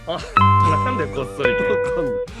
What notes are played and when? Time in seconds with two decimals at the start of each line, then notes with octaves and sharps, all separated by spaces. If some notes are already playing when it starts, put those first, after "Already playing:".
0.37 G2 C6 E6
1.45 B4